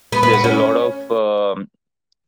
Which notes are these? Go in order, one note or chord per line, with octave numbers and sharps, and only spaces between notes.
B3
B4
F#4
C#4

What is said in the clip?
there's a lot of um,